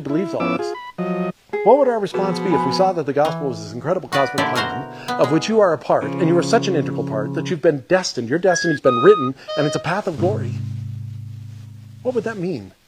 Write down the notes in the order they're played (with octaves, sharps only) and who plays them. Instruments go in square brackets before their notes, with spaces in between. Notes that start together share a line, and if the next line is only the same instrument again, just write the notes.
[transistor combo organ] E4
F3 B3 C#4 E4 D6 E6
F4 G#4
B5
F3 F#3 D#5
[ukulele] G#4
[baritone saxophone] B2 [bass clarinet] F3 [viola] B3 [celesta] F#4 G#4 B4
[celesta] G#5 B5
[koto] E3
F#4 B4 D5
A#2 D3 E4 G4 D5
B2 F#4 A#4 C5
B3
G#3
[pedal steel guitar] C#3 F3
[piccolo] G#6
D#6
[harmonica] D#5
[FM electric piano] G#2 C3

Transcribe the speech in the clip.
believed all this? What would our response be if we saw that the gospel was this incredible cosmic plan of which you are a part, and you are such an integral part that you've been destined, your destiny's been written, and it's a path of glory? What would that mean?